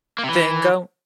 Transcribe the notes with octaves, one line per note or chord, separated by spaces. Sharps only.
A#3
C3
E3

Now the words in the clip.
tengan